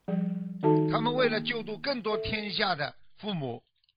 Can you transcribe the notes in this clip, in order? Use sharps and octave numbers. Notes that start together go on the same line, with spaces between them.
F3 G3 G#4 D5
D#3 D#4 F#4 A4 E5 A5
A#3 G#4 G5
A4 E5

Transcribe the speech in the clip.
他们为了救度更多天下的父母，